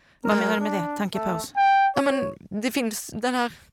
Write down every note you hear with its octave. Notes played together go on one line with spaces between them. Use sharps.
A#4
D4
A3
G5
C#5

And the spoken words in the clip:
Vad menar du med det? Tankepaus? Ja, men det finns den här